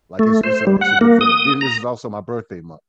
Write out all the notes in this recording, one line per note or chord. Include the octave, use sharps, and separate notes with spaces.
A3
C5
G3
F#5
A#3
D#6
A#5